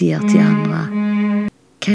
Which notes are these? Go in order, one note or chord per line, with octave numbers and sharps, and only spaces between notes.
G#3
G#3